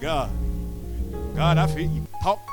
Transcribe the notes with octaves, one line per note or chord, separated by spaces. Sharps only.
D#1
A#1
C2
D#3
C#2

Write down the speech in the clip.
God. God, I feel talk,